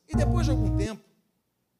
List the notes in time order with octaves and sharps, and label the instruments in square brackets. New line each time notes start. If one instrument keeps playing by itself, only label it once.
[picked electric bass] A#1 G#2 [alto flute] A#3
[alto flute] D#4